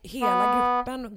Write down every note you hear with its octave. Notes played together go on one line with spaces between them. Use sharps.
B3